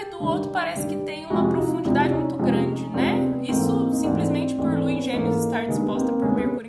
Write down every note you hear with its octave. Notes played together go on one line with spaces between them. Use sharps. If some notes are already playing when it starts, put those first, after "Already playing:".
Already playing: G4
G2 D#3 G3
G2 D#3 G3
F2 C3 F3 G#3 E4 F#4
D#4 F4
F2 C3 F3 G#3 D4 E4
C#4 D#4
F2 C3 F3 G#3
F2 C3 F3 G#3 C4 D4
B3
G#2 E3 A3 A#3 C4
D#4
G#2 E3 A3 C4 D4
G#2 E3 A3 C4 D4
B3 C#4
G#2 E3 A3 A#3
G2 D#3 G#3 B3
A#3 C4
G2 D#3 G#3 B3 C#4
B3 C#4